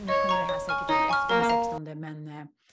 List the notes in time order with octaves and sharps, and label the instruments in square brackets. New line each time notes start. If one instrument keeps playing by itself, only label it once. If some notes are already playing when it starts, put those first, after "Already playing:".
[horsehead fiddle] C#5 [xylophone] D#5
[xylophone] A#5 C#6
C#5
G#5 C#6 F6
[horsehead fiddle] D#4 [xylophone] C#5
[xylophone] G#5 C#6 F6
[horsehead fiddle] A#3 [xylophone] A#4
[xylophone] F5 A#5